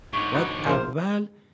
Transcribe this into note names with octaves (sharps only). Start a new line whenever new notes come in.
G#2 D3 C#5
F#3 B3 D#4
A#1 C3 C5 D#5 F5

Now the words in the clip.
باید اول